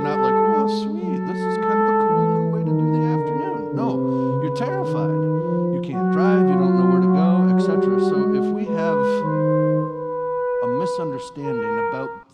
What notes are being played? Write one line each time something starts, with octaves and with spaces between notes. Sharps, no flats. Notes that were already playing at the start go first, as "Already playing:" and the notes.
Already playing: G3 A4
G#3
F#3 A4
G#3
E3
D#3 A#4
D3
C3 B4
C#3
D#3
F3
F#3 F#4
F4
F#4
G3
G#3
G#3 B4
D#3 C5
B4
A#4